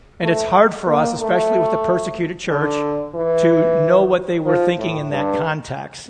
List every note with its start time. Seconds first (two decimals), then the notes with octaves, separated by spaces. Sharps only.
0.23 A3
0.87 A#3
1.20 A3
2.51 D3
3.15 E3
4.45 F3
4.78 A2
5.11 G2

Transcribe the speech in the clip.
And it's hard for us, especially with the persecuted church, to know what they were thinking in that context.